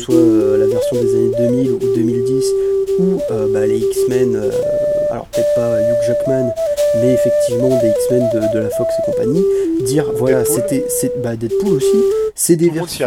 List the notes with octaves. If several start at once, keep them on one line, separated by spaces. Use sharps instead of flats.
E4
G4
B4
D5
B4
G4
D5
B4
G4
G4
E4
G4
G4
D5
A4
G4
G4
G4
G4
G4
B4
D5
D5
E5
E5
D5
D5
B4
D5
E5
D5
B4
D5
E5
D5
E5
D5
B4
E5
D5
B4
A4
G4
E4
G4
A4
A4
D5
B4
G4
G4
G4
A4